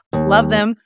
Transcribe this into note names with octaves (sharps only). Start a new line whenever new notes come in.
D#2